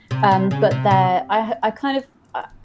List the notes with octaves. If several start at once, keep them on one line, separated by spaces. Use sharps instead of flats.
C3
C3
C#3
C3
C3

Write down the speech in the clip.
Um, but there, I I kind of uh,